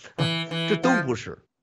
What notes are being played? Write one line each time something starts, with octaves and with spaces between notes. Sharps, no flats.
E3
E3
F3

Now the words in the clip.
啊，这都不是，